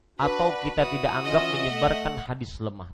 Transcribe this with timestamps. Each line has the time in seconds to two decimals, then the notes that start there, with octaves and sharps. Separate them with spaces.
0.19 D4 F#4 B4
0.79 E4 F#4 D#6
1.24 E3 C#4 F4 D#5 E5
1.67 A3 F#5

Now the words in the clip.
Atau kita tidak anggap menyebarkan hadis lemah.